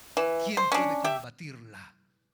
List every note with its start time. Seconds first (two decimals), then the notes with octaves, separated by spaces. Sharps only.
0.17 E3
0.57 C5
0.72 C#4 D4
1.04 G4 E5